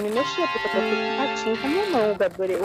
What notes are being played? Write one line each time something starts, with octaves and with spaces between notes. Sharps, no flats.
C#4 G4 F5 A5 C6
A3
D#2 G3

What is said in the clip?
me mexer, porque eu tô aqui com o patinho na minha mão, o, Gabriel,